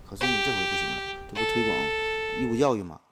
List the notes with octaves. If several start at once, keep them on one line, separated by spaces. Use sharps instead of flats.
G4
A4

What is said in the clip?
可是呢，这回不行了，这不推广义务教育嘛？